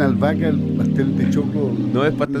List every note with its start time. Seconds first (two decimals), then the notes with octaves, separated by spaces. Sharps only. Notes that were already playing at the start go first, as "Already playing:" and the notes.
Already playing: G2 D#3 G3 A#3
0.17 C4
0.54 C4
0.92 C#4
1.28 B2 G#3 B3 C4 D4
1.66 C#4 D#4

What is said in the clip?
albahaca el pastel de choclo No es pastel